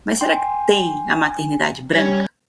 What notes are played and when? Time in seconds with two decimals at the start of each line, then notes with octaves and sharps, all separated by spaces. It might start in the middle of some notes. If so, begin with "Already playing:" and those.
0.21 G5 G#5 C6
1.94 G3 C#5 G#5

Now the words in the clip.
Mas será que tem a maternidade branca?